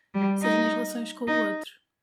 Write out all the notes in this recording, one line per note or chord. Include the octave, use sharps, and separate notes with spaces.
G3
D#4
D#4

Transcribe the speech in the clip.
seja nas relações com o outro.